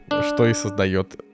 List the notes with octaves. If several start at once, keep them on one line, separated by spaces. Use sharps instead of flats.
D4